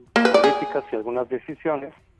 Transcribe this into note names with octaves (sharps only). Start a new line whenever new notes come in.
A#3
B4
D5
G#4